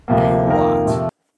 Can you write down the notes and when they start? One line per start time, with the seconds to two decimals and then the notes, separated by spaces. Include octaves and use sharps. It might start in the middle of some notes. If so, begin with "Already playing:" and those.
0.08 D2 C3 F3 A#3
0.47 F2 D#3 A#3 F4 A#4
0.86 C3 F3 A3